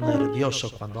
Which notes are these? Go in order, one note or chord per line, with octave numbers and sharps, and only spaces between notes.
D#4
D4
C#4
G#4